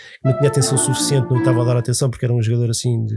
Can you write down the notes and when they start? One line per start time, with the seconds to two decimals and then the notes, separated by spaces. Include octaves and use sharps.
0.23 A#2 G3 A#3 E5
0.41 A4
0.60 A#2 A3 C4
0.73 D4
0.85 D4
0.98 A#2 F3 A#3
1.35 A2 E3 A#3 E4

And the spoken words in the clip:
não tinha atenção suficiente, não estava a dar atenção porque era um jogador assim de,